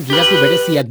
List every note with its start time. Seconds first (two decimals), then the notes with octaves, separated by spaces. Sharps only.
0.10 G4 B4